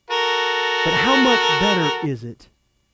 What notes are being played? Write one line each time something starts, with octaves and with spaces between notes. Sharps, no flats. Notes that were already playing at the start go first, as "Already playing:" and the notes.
F#4 A4 A#4